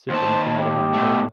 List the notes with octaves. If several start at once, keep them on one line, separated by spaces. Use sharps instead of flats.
D#2 C5 A5
G4
B2 A3